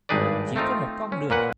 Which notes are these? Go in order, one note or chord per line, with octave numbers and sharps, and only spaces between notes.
G#1 G2 D#4 G#4 B4 D5
A3 C4 D#4 F4
C#4
A#2 A#3 B4 F#5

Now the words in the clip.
chỉ có một con đường